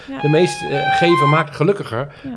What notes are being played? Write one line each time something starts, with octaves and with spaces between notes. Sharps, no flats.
G#5
G5
C6